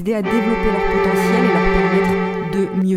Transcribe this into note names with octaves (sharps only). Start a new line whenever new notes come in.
F#3 G4 A4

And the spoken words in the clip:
aider à développer leur potentiel et leur permettre de mieux